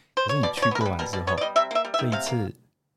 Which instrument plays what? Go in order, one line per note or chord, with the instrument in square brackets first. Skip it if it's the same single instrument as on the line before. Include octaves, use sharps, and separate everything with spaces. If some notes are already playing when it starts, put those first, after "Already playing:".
[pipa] C5
C#5
B2 D5
B2 D5
C#5
B3 A#4
B4
G3
B2 A#4
B2 D5
B3 C#5
D5
G3 D#5
C3 E5
A#3 E5
G3
E5
D#3
C3 F5
A#3